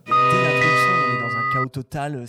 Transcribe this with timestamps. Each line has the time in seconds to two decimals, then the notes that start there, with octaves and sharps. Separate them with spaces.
0.11 C3 B4 D#5 D#6
0.61 B6